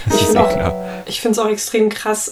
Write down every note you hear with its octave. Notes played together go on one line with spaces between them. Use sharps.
D#4 G#4 A#4 E5
F#3 B4 E5 F#5 G5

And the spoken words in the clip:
Ich finde auch, ich finde es auch extrem krass.